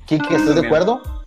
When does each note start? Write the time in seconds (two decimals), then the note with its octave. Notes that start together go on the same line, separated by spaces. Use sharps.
0.20 D4
0.27 C5
0.35 D#4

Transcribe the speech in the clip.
Kiki, ¿estás de acuerdo?